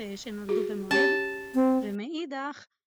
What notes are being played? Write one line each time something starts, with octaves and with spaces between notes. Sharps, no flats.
F#4 G#4
C#4 G4 C#5 A5
C4